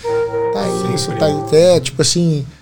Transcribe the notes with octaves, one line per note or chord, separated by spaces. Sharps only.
A2 A#4
A2
A#4
F3
F3 G4
A2
F3
F3
A2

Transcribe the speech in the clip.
Tá isso, tá é, tipo assim,